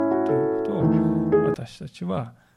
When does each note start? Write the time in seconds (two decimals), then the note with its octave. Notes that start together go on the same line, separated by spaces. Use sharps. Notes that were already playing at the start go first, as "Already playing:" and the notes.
Already playing: A2 C#4 E4
0.11 F#4
0.29 A4
0.80 E2 D#3 A3
1.32 G#4